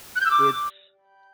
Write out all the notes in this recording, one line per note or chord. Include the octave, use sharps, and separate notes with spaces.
F#6
G6
E6
D6